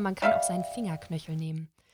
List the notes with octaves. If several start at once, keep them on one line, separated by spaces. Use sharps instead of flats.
G3 E5 F5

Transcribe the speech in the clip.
man kann auch seinen Fingerknöchel nehmen.